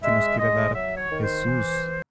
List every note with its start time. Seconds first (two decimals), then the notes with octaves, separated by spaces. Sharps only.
0.03 G#3 E5
0.38 G#3 D#5
0.73 F#3 E5
0.97 C#5
1.08 D#3
1.21 C5
1.44 E3